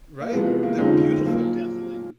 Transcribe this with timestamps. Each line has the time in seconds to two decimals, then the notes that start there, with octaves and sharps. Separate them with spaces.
0.21 A#3
0.31 E2 C3 F3 G#3 B3
0.48 B3
0.63 A#3
0.78 F2 D3 F3 G#3 C#4 D#4
1.25 A#2 F#3 A#3